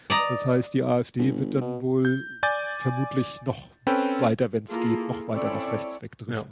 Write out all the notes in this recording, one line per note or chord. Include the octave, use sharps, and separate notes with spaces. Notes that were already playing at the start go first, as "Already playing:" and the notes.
D5 D#5 A#5
G1
B2
G6
D5 G#5 D6 G6 A6
C4 C#4 A4 B4 G5
A#3 E4 F4 G#4 A4
C4 C#4 E4 A4 C#5 D5